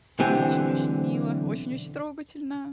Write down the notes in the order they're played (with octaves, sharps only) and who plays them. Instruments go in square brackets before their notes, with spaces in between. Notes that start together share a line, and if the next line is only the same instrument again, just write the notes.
[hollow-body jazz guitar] B1 D3 E3 C4 G4 G#5